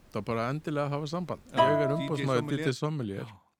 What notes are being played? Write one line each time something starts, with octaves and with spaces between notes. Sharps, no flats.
E4 D#5 E5 B5